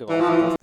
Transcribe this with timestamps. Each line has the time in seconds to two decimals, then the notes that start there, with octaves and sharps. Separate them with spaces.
0.09 E3
0.21 F3
0.30 E3